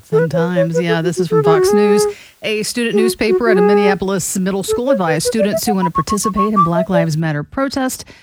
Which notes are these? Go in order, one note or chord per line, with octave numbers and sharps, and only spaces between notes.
A4
B4
C#5
B4
C#5
B4
A4
F#4
F#4
A4
G#4
F#4
G#4
G#4
F#4
F#4
F#4
G#4
A4
C#5
B4
B4
D5
E5
F#5
B5
C#6
C#6
C#6
C#6
D6
E5
D5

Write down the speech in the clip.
Sometimes, yeah. This is from Fox News. A student newspaper at a Minneapolis middle school advised students who want to participate in Black Lives Matter protest